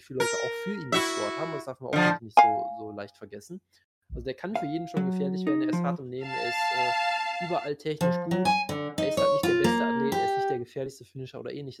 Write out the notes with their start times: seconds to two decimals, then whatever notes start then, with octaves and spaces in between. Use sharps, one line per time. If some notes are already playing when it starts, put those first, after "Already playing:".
0.20 A#4
0.92 E4 F#4 E5
1.93 D3 F3
2.37 F5 G#5
4.56 F5
4.97 F#3
5.47 D#4
5.73 F3
6.22 F5 A5
8.01 F3
8.31 F#3
8.45 G#5
8.69 D3
8.98 D#4
9.17 C#5
9.43 F4
9.64 A#3
10.12 G4